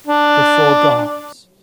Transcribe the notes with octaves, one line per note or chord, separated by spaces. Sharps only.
D4